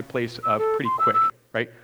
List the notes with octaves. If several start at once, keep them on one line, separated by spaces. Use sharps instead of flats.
E6
A4
C6
E6
E6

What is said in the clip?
a place uh, pretty quick, right?